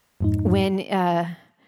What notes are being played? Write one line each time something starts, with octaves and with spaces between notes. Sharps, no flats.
F2 G#2 D#4